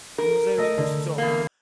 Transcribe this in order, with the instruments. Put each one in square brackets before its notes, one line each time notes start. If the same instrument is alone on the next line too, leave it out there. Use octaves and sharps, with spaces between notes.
[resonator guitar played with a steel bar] A#4
[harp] A3 A4 D#5
D3
[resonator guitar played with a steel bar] E2 A#3